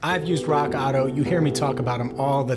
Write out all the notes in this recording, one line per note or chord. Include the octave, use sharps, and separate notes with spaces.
C2 F#4 A4
G4 B4
B2
F#4 A4
C2
B2
C2 G4 B4
B2
C2 G4 B4
B2